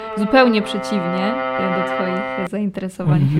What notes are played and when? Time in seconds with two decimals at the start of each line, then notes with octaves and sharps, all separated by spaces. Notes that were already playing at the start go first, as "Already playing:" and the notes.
Already playing: A3
0.59 C3
2.03 C3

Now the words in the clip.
Zupełnie przeciwnie e, do Twoich zainteresowań mhm.